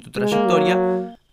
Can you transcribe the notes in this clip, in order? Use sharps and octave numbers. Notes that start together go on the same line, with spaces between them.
G#3
A#3
F#3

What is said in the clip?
tu trayectoria